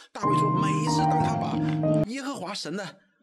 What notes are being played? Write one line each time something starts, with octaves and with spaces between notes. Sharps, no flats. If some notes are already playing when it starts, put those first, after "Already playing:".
C3 D#3 A#3 D4 C6
D#3 A#3 D4
D#3 A#3 D4 A#5
G5
F5
A2 F3 C4
D#3 A#3 D4
D#3 A3 D4 D#5